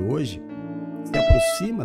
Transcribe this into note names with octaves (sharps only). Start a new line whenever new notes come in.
E5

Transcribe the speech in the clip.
hoje se aproxima